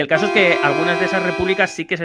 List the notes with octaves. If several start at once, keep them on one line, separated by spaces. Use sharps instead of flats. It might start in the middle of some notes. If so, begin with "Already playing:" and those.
E4 F4 G4 G5 G#5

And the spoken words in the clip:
el caso es que algunas de esas repúblicas sí que se